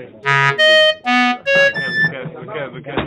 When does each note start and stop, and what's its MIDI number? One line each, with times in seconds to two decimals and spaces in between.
0.25 0.49 49
0.59 0.90 75
1.05 1.31 59
1.46 1.66 73
1.74 2.06 93